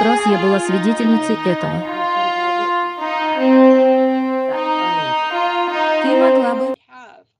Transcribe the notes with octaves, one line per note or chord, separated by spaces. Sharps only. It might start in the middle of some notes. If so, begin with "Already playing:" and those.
Already playing: G#4
F4
D#4
F4
D#4
C4
C4
D#4
F4
D#4
C4